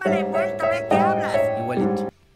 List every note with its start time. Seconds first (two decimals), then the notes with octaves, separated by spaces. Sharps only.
0.05 G#2 G3 C#5 E5
0.34 C#5 E5
0.62 C#5 E5
0.91 G#2 G3 D#5 G5
1.34 C#5 E5
1.77 G#2 G3